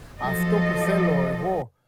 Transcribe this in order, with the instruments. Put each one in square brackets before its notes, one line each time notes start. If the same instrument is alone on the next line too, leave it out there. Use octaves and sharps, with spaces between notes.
[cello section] F3 F#3 A4 D#5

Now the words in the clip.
Αυτό που θέλω εγώ,